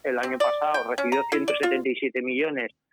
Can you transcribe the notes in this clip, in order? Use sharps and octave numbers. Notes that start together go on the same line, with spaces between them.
C4
D5
G5
C#4
A#5
E4
D5
F4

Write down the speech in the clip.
El año pasado recibió 177 millones